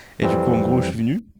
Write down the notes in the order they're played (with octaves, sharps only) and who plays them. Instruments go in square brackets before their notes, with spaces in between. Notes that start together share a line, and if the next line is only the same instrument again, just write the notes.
[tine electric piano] F2 E3 G3 C4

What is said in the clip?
Et du coup, en gros, je suis venu.